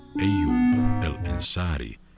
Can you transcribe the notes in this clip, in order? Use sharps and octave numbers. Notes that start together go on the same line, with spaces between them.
D4
B3
G#2
F2